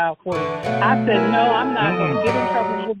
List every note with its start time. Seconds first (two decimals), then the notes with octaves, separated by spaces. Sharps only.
0.32 D3 E3 C#6
0.63 B2 F#3 A3 F5
1.11 E4 A#4 G#5
1.48 A4
1.79 D#5
2.27 F#3 G3 G4 A#5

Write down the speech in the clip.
out for you. I said, no, I'm not mm. going to get in trouble with